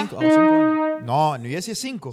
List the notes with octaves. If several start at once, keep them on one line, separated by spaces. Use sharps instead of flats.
D#4